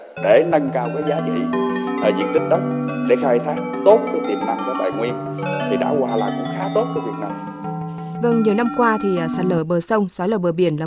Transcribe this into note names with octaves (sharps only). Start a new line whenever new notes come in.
E3 C#5
E3
E3
E3
D4 D5
E3 E5
B3
B3
F#3 G4
F#3
G4
C#4
A4
F#3
D4 B4
D3
B3
D4
B3 C#5
D4
E3
B3
F#3 B4
C#4 G4
F#3 A4
C#4 B4
D4 G5
G3 A5
D4 D6
D4 C#6
D3
D3
D3
B4
F#3 C#5
D5
B3 E5
D3
D3
B3 G5
F#5
C#4 E5
E3 F#5
C#4 G5
E3 C#6
E3 B5
D4
G3
G3
E3
E3
E3
E3
D4
D4
D4
D4
D4
B3
E3